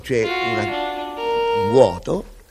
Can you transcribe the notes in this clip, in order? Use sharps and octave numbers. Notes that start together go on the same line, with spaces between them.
F4 F#4
D4
A#4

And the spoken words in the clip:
c'è una, un vuoto,